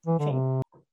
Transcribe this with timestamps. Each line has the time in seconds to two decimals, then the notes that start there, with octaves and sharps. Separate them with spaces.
0.07 E3
0.19 D3
0.31 C3